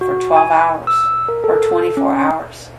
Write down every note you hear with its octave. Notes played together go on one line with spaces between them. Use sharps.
F#4
G#5
E6
A#4
A4
C#4